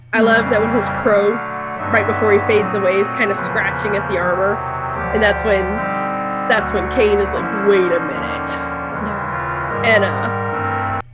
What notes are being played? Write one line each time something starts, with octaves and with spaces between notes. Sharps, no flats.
F2 C#3 E3 G3 A#3 F5
D3 F#3 A3
G2 D3 F#3 B3 D#4 E5
A#2 F#3 A3 C4 D#5
E2 C#3 F3 A#3 B4
E2 C3 D#3 F#3
D2 D3 F3 G4
D3 G3 C4 D#4
D2 D3 F#3 A3 F#4
D3 F3 A#3 C#4 E4
D#4
D#2 D3 F3 A#3 C#4
D#2 C#3 E3 G#3
F4
G#2 D#3 G3 A#4
G2 E3 A3 C4